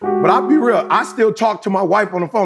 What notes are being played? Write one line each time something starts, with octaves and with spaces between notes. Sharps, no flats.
G#3 F#4 G4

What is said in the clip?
But I'll be real. I still talk to my wife on the phone.